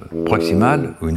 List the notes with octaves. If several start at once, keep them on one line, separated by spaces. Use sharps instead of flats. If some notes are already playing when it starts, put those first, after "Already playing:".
E2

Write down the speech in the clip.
proximale ou une